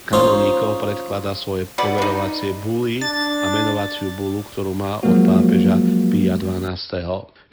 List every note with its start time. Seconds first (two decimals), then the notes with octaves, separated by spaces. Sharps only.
0.13 C#4 D#4 F4 C5
1.78 B2 B3 D5 B5
1.98 D4 D#4
3.01 D4 A6
5.03 F3 F#3 G#3 A#3 F#4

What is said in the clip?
kanoníkov predkladá svoje poverovacie buly a menovaciu bulu, ktorú má od pápeža Pia XII.